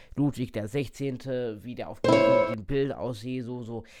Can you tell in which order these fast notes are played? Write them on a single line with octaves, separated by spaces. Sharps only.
C5 E4 C#5